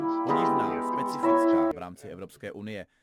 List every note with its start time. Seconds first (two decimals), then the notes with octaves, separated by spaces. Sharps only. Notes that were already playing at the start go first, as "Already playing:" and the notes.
Already playing: G3 A#3 E4
0.29 G#3 B3 G4 A#4
1.23 E4 A#4 C#5 E5